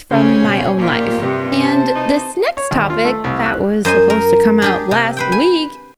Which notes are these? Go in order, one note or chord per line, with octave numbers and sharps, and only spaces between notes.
C#3 G3 C4 C#4 C5 G#5
B2
A#2 D#3 F3 A#3 F4 G4
G2 C3
C5 A5
E3 D#4
C#5
D#2
F4
A3
C2
F#6
F#2 C5 D#5 G#5
A#4
D4 G4 G#4
C3
B4 C5 G5
G#5